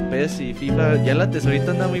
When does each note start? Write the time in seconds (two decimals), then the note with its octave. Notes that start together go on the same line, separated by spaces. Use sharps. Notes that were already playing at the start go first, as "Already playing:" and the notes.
Already playing: F#3 B3 E4
0.67 B2 F#3 A3 C#4
1.42 C3 F3 G#3 C4